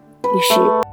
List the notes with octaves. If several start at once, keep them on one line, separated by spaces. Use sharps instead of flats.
B4
A3